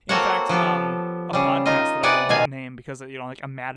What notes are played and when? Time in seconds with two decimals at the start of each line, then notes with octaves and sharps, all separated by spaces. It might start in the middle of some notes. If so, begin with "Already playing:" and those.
0.09 A#3 C4 F#4 A4 C#5 F#5
0.49 F3 B3 G4 A4
1.33 C#3 G3
1.66 D#4 F4 A#4 D#5
2.03 C3 B4 D5 F#5 G#5
2.29 B2 D#3 F5 G#5